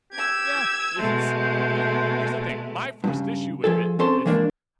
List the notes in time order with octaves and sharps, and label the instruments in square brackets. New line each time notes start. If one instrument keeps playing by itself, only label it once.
[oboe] G4 [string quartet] E6 G#6
[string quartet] B2 G#3 A3 [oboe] C5
[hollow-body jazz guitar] G2 C#3
F3 G#4 A4
C4 C#4 A4 C5 A5 C6
E3 G#3 A#3 D4